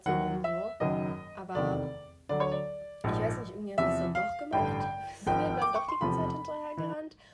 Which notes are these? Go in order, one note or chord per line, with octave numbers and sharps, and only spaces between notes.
D#2 D#3 F#3 F#5
E5
F#1 F#2 D#3 F#3 D#5
F1 E2 C3 D#3 D5
D2 D3 F#3 D5
C#5
D5
A#1 G#2 F3
E2 C3 F3 E5
F5
A1 G2 D3 G5
G#1 G#2 F3 G5
D6
C#6
C6
F1 E2 C3 F3 B5
E3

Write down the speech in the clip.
zu rennen, so. Aber ich weiß nicht, irgendwie haben wir es dann doch gemacht. Wir sind ihm dann doch die ganze Zeit hinterher gerannt.